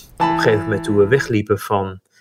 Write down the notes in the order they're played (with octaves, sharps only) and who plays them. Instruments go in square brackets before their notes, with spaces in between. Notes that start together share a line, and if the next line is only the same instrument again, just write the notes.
[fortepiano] E3 A5 B5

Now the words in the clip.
Op een gegeven moment toen we wegliepen van